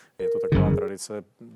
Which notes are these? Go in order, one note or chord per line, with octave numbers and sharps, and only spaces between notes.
A#4
G1 F#2 C#3 E3
G#4